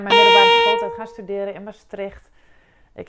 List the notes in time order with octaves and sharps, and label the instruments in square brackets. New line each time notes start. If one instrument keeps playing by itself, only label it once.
[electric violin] A#4